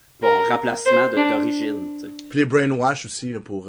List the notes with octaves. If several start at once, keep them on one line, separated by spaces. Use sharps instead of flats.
A#4
C5
D4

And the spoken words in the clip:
pour un remplacement d'origine, tu sais. Puis les brainwash aussi, là, pour...